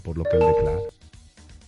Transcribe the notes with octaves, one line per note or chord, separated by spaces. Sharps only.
D5
A#4
A5